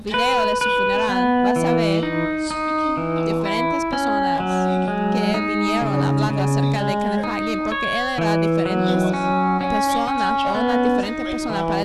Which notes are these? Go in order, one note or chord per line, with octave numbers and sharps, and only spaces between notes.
B4
B4
B3
E3
D#4
D#4
E3
E4
C#4
F#3
G#3
D#4
C#3
C#3
G#3
D#4
C#5
E3
F#3
C#4
C#4
C#4
B3
D#4
E3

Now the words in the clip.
video de su funeral, vas a ver diferentes personas que vinieron hablando acerca de Kenneth Hagin, porque él era diferentes personas o una diferente persona para